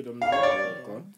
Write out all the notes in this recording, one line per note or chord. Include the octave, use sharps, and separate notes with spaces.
F5
C#5
D5